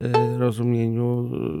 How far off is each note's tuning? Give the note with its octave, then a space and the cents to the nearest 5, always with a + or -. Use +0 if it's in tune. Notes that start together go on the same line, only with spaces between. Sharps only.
A4 -5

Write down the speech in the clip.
e, rozumieniu